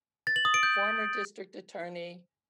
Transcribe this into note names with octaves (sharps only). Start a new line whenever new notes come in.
A6
F#7
D#6
D7
G6